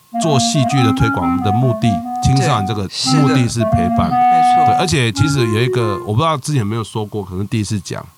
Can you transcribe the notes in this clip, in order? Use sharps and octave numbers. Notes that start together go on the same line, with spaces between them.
A#3
A3
A#3
A3
A#3
B3
C4
C#4
C4
B3
A3
A#3
B3
C4
A3
A#3
A#3
B3
C#4
F4
F#4
F4